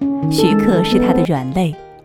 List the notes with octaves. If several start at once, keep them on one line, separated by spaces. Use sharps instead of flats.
C#4
D#3
A4
G#3
A4
B3
C4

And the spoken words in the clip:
徐克是他的软肋，